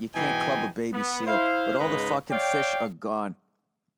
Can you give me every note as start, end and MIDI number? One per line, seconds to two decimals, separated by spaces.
0.15 0.68 44
0.15 0.68 47
0.15 0.68 52
0.15 0.68 63
0.15 0.68 79
0.15 0.68 80
0.93 1.26 59
1.27 1.78 64
1.27 1.78 72
1.27 1.78 77
1.79 2.15 44
1.79 2.15 49
1.79 2.15 56
1.79 2.15 63
1.79 2.15 71
2.31 2.83 73
2.31 2.83 74
2.31 2.83 77
2.31 2.83 79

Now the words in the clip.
You can't club a baby seal, but all the fucking fish are gone